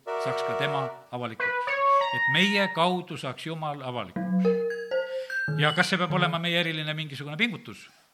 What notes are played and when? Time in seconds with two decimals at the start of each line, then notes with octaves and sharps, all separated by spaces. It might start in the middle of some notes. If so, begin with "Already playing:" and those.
0.07 F#4 A#4 D5 E5
1.40 B4
1.67 C#5
2.01 A#5
4.16 F#3
4.45 A#4
4.70 G#6
4.91 C5
5.30 G6
5.48 D#3
5.65 F#7
5.81 D7
6.10 D#3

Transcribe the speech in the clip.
saaks ka tema avalikuks. et meie kaudu saaks Jumal avalikuks. ja kas see peab olema meie eriline mingisugune pingutus?